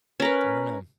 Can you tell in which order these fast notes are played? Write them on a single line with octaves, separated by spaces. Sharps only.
C#4 A#4 B4